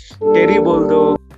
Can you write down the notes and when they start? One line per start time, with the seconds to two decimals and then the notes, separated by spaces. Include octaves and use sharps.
0.22 A#2 G3 D4 A4
0.60 A4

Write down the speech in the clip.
टेरी बोल दो